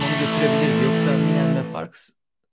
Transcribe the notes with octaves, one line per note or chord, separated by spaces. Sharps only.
E3 A3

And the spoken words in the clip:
onu götürebilirdi. Yoksa Minen ve Parks